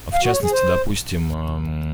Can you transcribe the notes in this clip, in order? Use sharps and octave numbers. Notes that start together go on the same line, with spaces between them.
F5
F#4
C#5
G#4
C5